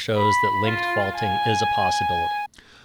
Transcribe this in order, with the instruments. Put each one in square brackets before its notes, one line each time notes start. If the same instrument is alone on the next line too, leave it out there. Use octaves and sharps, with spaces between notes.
[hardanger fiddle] B5
F4
G#5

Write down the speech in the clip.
shows that linked faulting is a possibility.